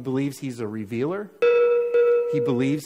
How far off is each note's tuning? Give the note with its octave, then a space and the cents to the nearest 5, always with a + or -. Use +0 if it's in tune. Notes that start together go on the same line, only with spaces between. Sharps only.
A#4 +45
A#4 +40